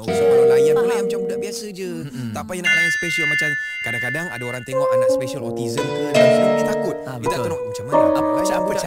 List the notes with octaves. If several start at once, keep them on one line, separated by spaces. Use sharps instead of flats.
G3 A#3 B3 A#4 E5 F#5
F#6 A6 C7 F7
C5
C#4
A#2
D3 B4
A#3 D#5 E5
B4
D#4 C#5 D5